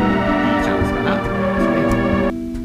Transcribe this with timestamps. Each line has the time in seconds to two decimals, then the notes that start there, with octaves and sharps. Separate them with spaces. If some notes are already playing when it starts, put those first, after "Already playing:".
Already playing: A#2 G3 E5 F#5 A#5
0.18 D5
0.56 A#2 G3
1.32 C#5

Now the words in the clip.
いいチャンスかなと思いますね。